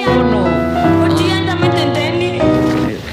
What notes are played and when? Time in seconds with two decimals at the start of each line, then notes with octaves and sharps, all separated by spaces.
0.06 E2 C#3 F3 B3 B4
0.45 E4 E5
0.76 F5
0.84 G2 E3 G3 E4 E5
1.62 A#2 F3 A#3 C#4
2.40 C#2 B2 G3 B3 D#4 D#5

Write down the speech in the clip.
ya. ngono. Ujian sampe denteni.